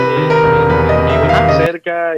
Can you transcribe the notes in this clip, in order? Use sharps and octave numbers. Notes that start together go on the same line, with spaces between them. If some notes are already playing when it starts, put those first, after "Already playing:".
Already playing: C3 B4
D#3
A#4
E1
E2 B4
D#5
C3
E5
D#3
F5
C#3 D#5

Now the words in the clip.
eh, también en Vigo está ah. cerca.